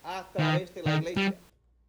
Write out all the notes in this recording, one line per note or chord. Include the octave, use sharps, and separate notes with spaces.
D#3
D#3
G3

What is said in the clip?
a través de la iglesia.